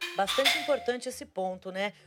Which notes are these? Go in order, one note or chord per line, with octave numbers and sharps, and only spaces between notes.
F4
D6
F5